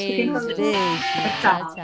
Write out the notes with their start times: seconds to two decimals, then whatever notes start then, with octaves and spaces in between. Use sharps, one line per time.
0.23 D4
0.40 A#4
0.58 D4
0.74 C3 B3 B5
1.01 F4 F#4 G5
1.24 F#2 D3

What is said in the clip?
Fiquem com beijo. Deus. Beijo. Tchau, tchau.